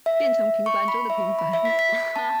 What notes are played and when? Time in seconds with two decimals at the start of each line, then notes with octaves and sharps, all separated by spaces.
0.06 E5
0.66 C#6
0.88 B5
1.10 E5
1.39 B5
1.53 E5
1.65 B6
1.79 B6
2.16 A5